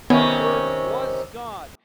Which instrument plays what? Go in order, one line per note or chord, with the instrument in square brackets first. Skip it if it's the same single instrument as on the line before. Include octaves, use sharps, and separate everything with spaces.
[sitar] C3 D#3 C#4 [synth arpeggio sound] B3